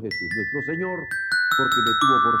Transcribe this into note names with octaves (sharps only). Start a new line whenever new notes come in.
B6
A6
G6
F#6
E6
E6
E6
D6